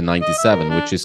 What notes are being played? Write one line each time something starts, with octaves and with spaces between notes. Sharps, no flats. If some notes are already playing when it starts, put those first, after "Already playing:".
D#5
E5
A#4
D4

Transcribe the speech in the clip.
97, which is